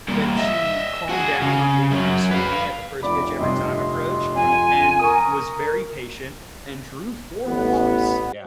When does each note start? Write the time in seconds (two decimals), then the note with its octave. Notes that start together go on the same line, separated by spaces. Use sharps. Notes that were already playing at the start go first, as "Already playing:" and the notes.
0.08 G3 A#3
0.37 D#5 E5
1.09 F#4 G#4
1.41 C#3
1.91 F#2 F#3
2.31 B4 F5
3.03 F1 D5 B5 D6
3.39 G2 C3 D#5 C6
4.35 F2 G#5
5.00 A#4 C#6 D#6
7.46 A1 B3